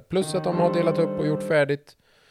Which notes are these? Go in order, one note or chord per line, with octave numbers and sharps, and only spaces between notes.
D#3
G3 D4 A4 C5